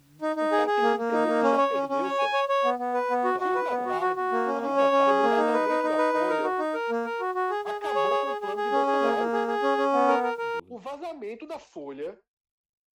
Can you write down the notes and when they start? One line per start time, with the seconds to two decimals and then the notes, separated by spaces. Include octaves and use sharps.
0.22 D#4
0.36 D#4
0.52 G#4
0.67 G#4
0.82 A#3
0.97 A#3
1.13 D#4
1.27 A#3
1.43 C#4
1.58 C#5
1.74 C#4
1.89 C#4
2.03 C#5
2.19 G#5
2.33 C#5
2.49 C#5
2.64 B3
2.79 B3
2.94 B4
3.10 B3
3.24 F#4
3.40 F#4
3.55 B4
3.71 B3
3.86 F#4
4.01 F#4
4.16 F#4
4.32 A#3
4.46 C#4
4.62 C#4
4.76 C#5
4.92 C#4
5.07 G#4
5.23 A#3
5.37 D#4
5.53 B4
5.68 D#4
5.84 D#4
5.98 B4
6.14 D#4
6.29 A#4
6.44 F#4
6.59 D#4
6.74 A#4
6.90 A#3
7.05 A#4
7.20 F#4
7.35 F#4
7.50 G#4
7.65 G#4
7.81 G#4
7.96 C#5
8.11 G#4
8.26 G#4
8.41 G#4
8.56 G#4
8.72 C#4
8.87 G#4
9.02 A#3
9.17 A#3
9.33 G#4
9.48 G#4
9.63 C#4
9.78 C#4
9.93 B3
10.08 A#4
10.23 A#4
10.38 A#4